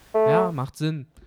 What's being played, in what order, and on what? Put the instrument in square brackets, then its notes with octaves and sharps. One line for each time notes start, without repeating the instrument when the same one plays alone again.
[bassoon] A3